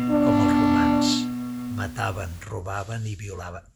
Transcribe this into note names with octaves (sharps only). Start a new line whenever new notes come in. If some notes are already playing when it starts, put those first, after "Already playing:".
Already playing: B2
D4